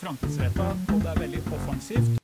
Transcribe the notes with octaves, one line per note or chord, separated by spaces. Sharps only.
D3
F#2
F2
F#3
G#3
F2
F4
F#2
F#1
C#4
A#2